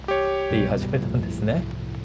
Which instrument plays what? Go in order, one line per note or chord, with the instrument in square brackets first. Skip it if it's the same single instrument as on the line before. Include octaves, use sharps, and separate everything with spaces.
[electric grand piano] G4 C#5